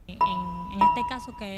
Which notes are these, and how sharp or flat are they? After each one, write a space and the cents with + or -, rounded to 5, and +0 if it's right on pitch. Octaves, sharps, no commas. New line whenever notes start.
B5 +0
B5 -30